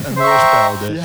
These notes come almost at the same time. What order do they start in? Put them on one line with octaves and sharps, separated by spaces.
C5 E5 C#6 A#5 G5